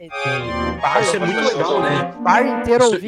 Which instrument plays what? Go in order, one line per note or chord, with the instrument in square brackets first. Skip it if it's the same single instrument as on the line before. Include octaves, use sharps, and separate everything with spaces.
[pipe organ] G#4 C#5 F5 G5 D6 D#6
D#2 B2 F3 C4 D5 C6
D#5 G#5 A#5 C#6
A3 F#5 G5
F3 C4 C#4 F4 G4 G#4
A#3 B3 D4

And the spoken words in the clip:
Sim. bar, Isso é muito legal, né? bar inteiro Isso, ouvir.